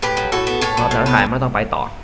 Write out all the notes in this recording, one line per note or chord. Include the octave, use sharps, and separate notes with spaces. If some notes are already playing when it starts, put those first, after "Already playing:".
A2 G4 B4
F#3
A2 F#4 A4
B3
A2 A4 C#5
F#3
A2
B3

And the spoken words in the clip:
ความท้าทายไมันต้องไปต่อ